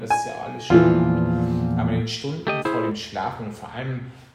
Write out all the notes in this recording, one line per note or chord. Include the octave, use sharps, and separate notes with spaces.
G#5
E2 A#2 E3 F3 F4
A3 G4 D#5
E4 G#4 C5